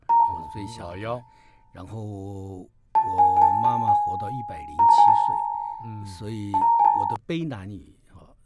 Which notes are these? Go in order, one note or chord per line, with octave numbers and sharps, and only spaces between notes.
A#5
A5
A5
G#5
G#5
A5
A5
G#5
A#5
A5
G#5
A5
A5
A#5
G#5
A5